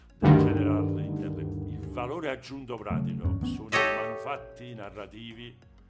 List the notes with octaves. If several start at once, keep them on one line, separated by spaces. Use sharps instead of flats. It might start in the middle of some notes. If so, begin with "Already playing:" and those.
D2 G2 D3 D#3
C#3 E3 F#3 A3
E2 G2 C#4
D1 A1 B3 C#4
G4 A4 C#5 D#5 E5